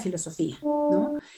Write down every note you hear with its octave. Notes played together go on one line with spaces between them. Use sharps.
D4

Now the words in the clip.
filosofía, ¿no?